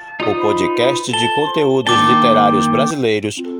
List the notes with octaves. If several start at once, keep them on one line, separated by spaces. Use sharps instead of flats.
D#4 F4 D#6
A5 G7
D#3 A#3 A5 D6 G7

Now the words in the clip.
o podcast de conteúdos literários brasileiros